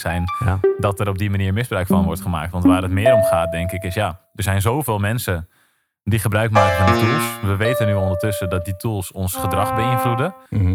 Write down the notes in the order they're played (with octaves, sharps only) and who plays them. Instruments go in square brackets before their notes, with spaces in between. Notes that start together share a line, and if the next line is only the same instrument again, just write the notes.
[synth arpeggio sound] G#5
D6
G4
G3
C#4
[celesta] E5
[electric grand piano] C5 D5 E5 G#5 D6
A#2
[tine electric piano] D5
[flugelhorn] C4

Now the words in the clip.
zijn Ja. dat er op die manier misbruik van wordt gemaakt. Want waar het meer om gaat, denk ik, is ja, er zijn zoveel mensen die gebruik maken van die tools. We weten nu ondertussen dat die tools ons gedrag beïnvloeden.